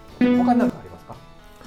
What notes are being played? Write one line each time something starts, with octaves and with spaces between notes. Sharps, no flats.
B3